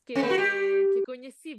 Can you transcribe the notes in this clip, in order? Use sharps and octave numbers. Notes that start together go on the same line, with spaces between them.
C4
A#3
F#4
G4